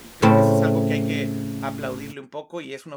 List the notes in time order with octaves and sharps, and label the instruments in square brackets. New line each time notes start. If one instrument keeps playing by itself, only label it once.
[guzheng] A2 C#3 A3 C4